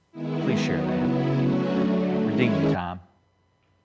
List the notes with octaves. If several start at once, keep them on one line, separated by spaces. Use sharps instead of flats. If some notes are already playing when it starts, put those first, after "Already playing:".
D#3 G#3 B3 E4
D#3 F#3 B3
C#3 F#3 B3 E4
D3 F#3 A3 C#4 F#4
D3 F#3 A3
D#3 G#3 C#4 E4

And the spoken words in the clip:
Please share that. Redeem the time.